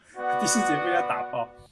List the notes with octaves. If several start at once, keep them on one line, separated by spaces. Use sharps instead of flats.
B3 F#4 B4 D5 F#5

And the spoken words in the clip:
第四节被人家打爆，